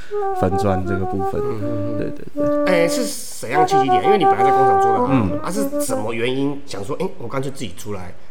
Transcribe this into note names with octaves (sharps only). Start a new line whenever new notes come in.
G#4
G4
F#4
G4
F#4
F4
F#4
G4
G#4
D4
D4
F#4
G4
F#4
G4
G4
G4
B3
C4
C#4
D4
D#4
C#4
D4
C4